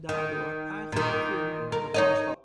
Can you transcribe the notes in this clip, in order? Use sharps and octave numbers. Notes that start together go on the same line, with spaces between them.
D#3
A#2 D#3
A#4
D#4 C#5 D#5